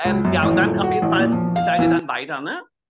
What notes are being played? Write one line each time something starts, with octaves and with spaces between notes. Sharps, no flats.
C#2
F#2
A1
D#1
F#4
A1
A#2
F3
F5
E3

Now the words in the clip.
Ähm, ja, und dann auf jeden Fall seid ihr dann weiter, ne?